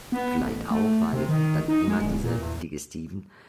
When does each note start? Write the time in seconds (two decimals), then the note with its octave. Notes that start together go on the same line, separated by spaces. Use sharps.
0.12 B3
0.39 A1
0.71 A3
1.13 C3
1.29 D#3
1.68 D#4
1.88 G#3
2.01 D1
2.24 A#2
2.38 E2